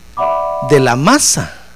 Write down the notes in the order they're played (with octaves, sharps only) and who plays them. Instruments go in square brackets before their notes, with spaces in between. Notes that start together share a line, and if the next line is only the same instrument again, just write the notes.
[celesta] D5 E5 F#5 B5 D6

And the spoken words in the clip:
de la masa,